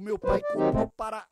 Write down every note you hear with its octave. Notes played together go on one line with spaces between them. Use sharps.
D2 B2 F#3 G3 B4 C5
D5
D#3 F#3 C4 D#4 G4
A2 G#3 A3 C4